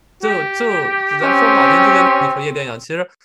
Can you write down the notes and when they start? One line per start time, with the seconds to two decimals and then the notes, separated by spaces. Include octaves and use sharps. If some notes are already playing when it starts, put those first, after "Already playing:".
0.23 G4
1.23 C4 C#4